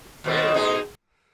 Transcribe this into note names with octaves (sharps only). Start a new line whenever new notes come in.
D#2 B2 C4
B2 D#4 G#4